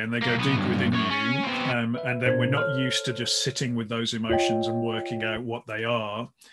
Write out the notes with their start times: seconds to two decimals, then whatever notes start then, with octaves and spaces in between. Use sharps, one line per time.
0.22 C2 A#3
0.37 B1 B3
0.56 B1 G2
0.93 F#2 C#5
1.10 C#4
1.44 B2 C4
1.94 B4 E5
2.26 A#2 D4 A#4 C5 G#6
2.57 A4 C5 C#5 F6
4.30 F4 C#5 D#5 G5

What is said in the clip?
And they go deep within you um, and then we're not used to just sitting with those emotions and working out what they are.